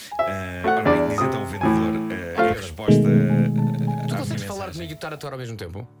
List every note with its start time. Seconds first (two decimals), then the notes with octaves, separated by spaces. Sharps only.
0.19 E5
0.64 A3 F#4 F#5
0.85 E2 D4 D5 D6
1.18 C3 D#6
1.61 A2 E3 G#5
2.38 A3 F4 F5
2.88 B2 D#3 G#3 A3